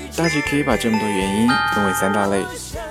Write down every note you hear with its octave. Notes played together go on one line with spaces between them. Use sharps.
A6 C7 D7
A5
G#5 D#6 F6 G6 A#6 G7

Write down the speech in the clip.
大致可以把这么多原因分为三大类。